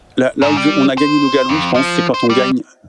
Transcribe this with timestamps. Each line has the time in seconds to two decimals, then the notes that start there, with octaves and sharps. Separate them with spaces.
0.42 G#2
0.57 G3
0.98 C5
1.50 F2
1.76 F3
2.14 C5
2.30 G3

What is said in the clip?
là, où on a gagné nos galons, je pense, c'est quand on gagne